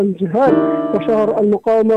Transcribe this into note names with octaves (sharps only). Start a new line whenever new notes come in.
D#3 D4 E4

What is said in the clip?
الجهاد وشهر المقاومة